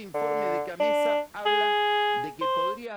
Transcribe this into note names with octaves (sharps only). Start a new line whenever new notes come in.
D3
D4
G#4
C5